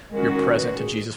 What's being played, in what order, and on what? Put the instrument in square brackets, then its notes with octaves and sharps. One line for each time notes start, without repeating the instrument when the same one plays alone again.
[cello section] D#3 G#3 C#4 F#4 [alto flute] A#4
[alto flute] A#4
B4
G#4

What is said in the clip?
your present to Jesus.